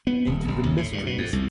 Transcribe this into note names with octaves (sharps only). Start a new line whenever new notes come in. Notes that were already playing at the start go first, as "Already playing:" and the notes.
B3
D#1
F#1
D#2
A2
G2
B2
F2
C2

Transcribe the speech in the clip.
into the mysteries